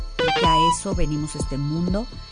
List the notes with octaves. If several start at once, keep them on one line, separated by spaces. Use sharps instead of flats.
B4
G5
A#4
B5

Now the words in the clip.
Creo que a eso venimos a este mundo,